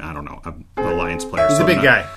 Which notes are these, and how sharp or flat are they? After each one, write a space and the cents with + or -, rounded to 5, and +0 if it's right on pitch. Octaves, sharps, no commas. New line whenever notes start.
C4 -10 G#4 +40
C#5 +0 E5 +0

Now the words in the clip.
I don't know, I'm an alliance player. He's so a big not- guy.